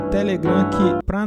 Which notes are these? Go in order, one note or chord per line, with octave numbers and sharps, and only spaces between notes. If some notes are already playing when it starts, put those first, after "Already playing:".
Already playing: G2 E3 A3 C#4
G2 E3 A3 C#4 F#4
E4
F4